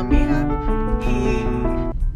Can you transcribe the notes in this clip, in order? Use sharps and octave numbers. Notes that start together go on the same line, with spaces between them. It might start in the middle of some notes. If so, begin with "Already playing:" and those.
Already playing: B2
D4
D3
A4
A3
B3
B2
A3
B2
E4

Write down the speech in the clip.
amiga y,